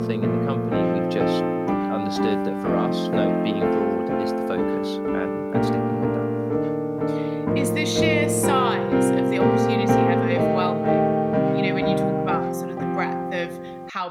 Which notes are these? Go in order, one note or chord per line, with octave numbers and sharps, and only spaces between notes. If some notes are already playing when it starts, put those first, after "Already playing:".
Already playing: A#2 F3 A3
A#2 F3 A3
F3 C4 D#4 A4
F3 C4 D#4 A4
G3 D4 G4
G3 D4 G4
F3 A3 C4 D#4
F3 A3 C4 D#4
A3 C4 F4 A4
A3 C4 F4 A4
G3 D4 A4
G3 D4 A4
A#2 A3 D4 G4 A#4
A#2 A3 D4 G4 A#4
D#3 A#3 D4 A4
D#3 A#3 D4 A4
A2 F3 A#3 D#4
A2 F3 A#3 D#4
C3 G3 C4 F4 A#4
C3 G3 C4 F4 A#4
A#2 A3 C4 G4 A#4
A#2 A3 C4 G4 A#4
D#3 A3 D#4 G4
D#3 A3 D#4 G4
C3 D#3 G3
C3 D#3 G3
F3 C4 G4
F3 C4 G4